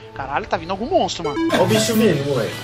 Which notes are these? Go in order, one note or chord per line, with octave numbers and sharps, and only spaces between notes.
A4
E4
C6
A#2
E5
A3